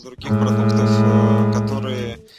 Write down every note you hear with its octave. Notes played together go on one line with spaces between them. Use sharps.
A2 G#3